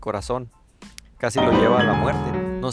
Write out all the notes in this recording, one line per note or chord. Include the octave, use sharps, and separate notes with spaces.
F#1 D4 G4 D#5 A#5 G7
F#3 G3 B3 D#4 B4 C5
G#2 D3 G#6 F#7
E1 D3 G#5
F#3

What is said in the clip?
corazón. Casi lo lleva a la muerte. No